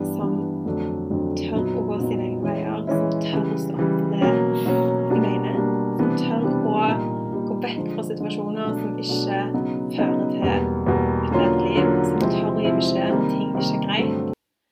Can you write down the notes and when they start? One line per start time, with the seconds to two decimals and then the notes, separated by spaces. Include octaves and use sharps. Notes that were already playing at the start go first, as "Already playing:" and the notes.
Already playing: G2 E3 G3 B3 D4
0.21 G2 E3 G3 B3 D4
0.65 F2 D3 F#3 A3 D4
1.10 F2 D3 F#3 A3 D4
1.54 A#2 F#3 B3 D#4
1.98 A#2 F#3 B3 D#4
2.43 E3 G#3 C#4 E4
2.87 E3 G#3 C#4 E4
3.32 C#3 E3 G3
3.76 C#3 E3 G3
4.21 B2 F#3 A#3 C#4
4.66 B2 F#3 A#3 C#4
5.10 B2 G3 A#3 D4
5.54 B2 G3 A#3 D4
5.98 C3 E3 G3 B3 D4
6.43 C3 E3 G3 B3 D4
6.87 A#2 G3 A#3 D#4
7.31 A#2 G3 A#3 D#4
7.76 D3 F3 G#3
8.20 D3 F3 G#3
8.64 B2 F#3 A3 D4
9.09 B2 F#3 A3 D4
9.54 C#3 F#3 B3 D#4
9.97 C#3 F#3 B3 D#4
10.42 E2 B2 G3 A#3
10.86 E2 B2 G3 A#3
11.31 D3 F#3 A#3 C#4 F4
11.75 D3 F#3 A#3 C#4 F4
12.20 C3 F3 G#3 C4 E4
12.65 C3 F3 G#3 C4 E4
13.08 C3 D#3 G3 A#3
13.54 C3 D#3 G3 A#3
13.98 G2 D3 F#3 A3 C4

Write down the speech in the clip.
som tør å gå sine egne veier, som tør å stå opp for det de mener, som tør å gå vekk fra situasjoner som ikke fører til et bedre liv, som tør å gi beskjed når ting ikke er greit,